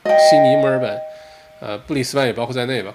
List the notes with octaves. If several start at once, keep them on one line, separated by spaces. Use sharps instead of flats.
D#5 G5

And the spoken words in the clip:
悉尼、墨尔本，呃，布里斯班也包括在内吧。